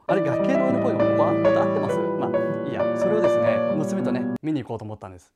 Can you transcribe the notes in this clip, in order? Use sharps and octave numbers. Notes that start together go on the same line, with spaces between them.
E3 D5
D#5
G3
E5
A2
D#5
A2 D5
E3
C#5
G3
F3 B4
A#2
C#5
F3
A#2 D5
D5
F3
D5
A#2
C#5
G3
B2